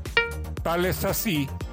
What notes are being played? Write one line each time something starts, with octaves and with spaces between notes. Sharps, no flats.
A#4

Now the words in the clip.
Tal es así